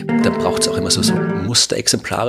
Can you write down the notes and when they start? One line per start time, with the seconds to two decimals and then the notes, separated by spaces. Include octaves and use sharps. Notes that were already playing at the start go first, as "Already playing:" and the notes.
Already playing: D#3 G3 B3 G4
0.09 A#3
0.21 G#3
0.31 A3
0.95 A2 E3 A3
1.08 F#3
1.16 G3
1.29 G3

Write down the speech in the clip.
dann braucht es auch immer so, so Musterexemplare.